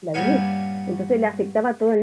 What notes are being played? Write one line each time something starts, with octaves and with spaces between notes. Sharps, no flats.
G2 A#2 G3 B3 C#4